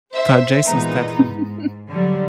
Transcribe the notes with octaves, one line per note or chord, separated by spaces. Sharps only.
C5 E5
A#2 E3 G#3 B3 D#4
G#2
D3 F#3 G3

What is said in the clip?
Та, Джейсон Стетхем.